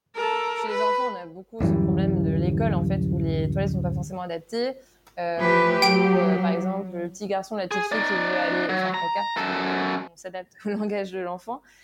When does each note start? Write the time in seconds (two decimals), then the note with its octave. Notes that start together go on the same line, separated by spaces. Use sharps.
0.15 A4 A#4
0.69 B4
1.60 D1 F#2 E3 G3
5.37 F3 A3 G4 B4
5.82 F#3 G5 D7
7.71 G#4
7.92 D#4 D5
8.69 F#3
8.94 A#5
9.37 F#2 A4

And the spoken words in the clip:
Chez les enfants, on a beaucoup ce problème de l'école, en fait, où les toilettes sont pas forcément adaptées. Euh, ou euh, par exemple le petit garçon, la petite fille qui veut aller faire caca, parce que du coup on s'adapte au langage de l'enfant,